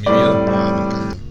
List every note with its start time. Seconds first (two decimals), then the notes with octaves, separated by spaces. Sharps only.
0.06 A2 G3 C4 D5
0.46 A2 G3 C4